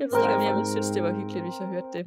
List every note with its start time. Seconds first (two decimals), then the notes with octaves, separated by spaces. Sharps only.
0.13 G#2 C4 A#4 C5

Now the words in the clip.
Jeg ved ikke, om jeg ville synes, det var hyggeligt, hvis jeg hørte det.